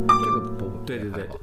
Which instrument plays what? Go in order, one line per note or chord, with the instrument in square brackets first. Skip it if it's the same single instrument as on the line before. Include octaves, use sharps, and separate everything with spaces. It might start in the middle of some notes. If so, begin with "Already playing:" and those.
Already playing: [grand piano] A2 F#3 A#3
[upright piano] D6